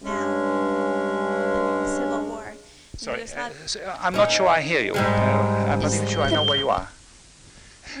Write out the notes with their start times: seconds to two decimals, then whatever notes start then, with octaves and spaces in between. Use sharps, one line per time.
0.02 G2 G#3 C#4
4.14 C#4 D#4
4.94 G#2 G3 G#3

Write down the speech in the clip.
now. I mean, civil war. Sorry, uh, uh, I'm not sure I hear you. Uh, I'm not even sure I know where you are.